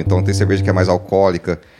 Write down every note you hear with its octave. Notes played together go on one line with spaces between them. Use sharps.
G2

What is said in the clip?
Então, tem cerveja que é mais alcoólica,